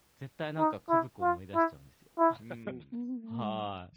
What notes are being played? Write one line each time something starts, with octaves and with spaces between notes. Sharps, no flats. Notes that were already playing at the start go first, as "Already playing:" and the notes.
D#4
E4
F4
E4
E4